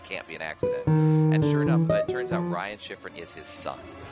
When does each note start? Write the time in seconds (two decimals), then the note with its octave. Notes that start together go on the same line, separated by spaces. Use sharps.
0.63 B4
0.87 D#3
1.42 D3
1.66 E3
1.90 D#5
2.08 F#4
2.31 F3